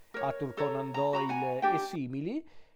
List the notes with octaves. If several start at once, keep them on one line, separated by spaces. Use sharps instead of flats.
A#4 C#5
A4 C#5 A#5
A#5
F#4 A#5 B5
F#5 G#5
D4 G4 G5